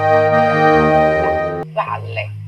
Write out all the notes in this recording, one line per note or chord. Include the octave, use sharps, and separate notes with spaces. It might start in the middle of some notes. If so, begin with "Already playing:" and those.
Already playing: D#3 D#5 G5
A#3
A#3 D#5 G5
D#3
D#2
D#2
F2
F2